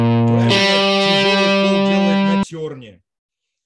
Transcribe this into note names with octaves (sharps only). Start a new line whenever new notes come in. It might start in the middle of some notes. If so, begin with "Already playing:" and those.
Already playing: A#2
G3